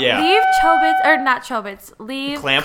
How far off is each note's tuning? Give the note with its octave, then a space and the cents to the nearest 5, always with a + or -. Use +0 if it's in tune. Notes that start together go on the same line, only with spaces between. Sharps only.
F#5 +40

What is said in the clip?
Yeah. leave Chobits or not Chobits. Leave Clamp?